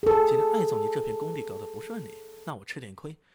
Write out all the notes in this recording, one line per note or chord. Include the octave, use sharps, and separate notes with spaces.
G#4 A4